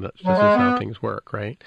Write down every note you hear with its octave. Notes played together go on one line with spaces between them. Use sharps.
F#3
G#3
B3